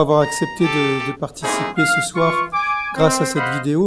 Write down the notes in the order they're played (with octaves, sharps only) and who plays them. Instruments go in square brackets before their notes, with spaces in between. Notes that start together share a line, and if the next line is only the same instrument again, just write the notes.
[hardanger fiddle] A#5
G4 A4
[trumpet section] A3 A#3 C4 D#4 E4 G#4
F5
F4 C#6
G#5 D6
C4
C5 D#5 F5 F#5 B5